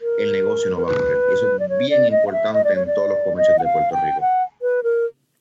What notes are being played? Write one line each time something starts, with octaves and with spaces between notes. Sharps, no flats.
A#4
A#4
B4
D5
C#5
D5
D#5
F5
E5
D#5
D5
C#5
D5
D#5
F#5
F5
G5
F#5
B4
A#4